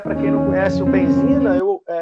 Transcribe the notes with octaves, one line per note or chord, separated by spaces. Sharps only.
D#2 D#4
C#4
D#3 C#4
C#4
F#2
C#3 F3
F#2 C4
C#4
D#3 C4
C#4
D#2